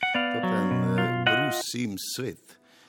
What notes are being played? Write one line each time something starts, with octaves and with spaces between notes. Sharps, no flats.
F#5
B3 D5 F5
F#3
B2
F4
F4 D#5 F#5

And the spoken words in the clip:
To je en uh, brusim svet.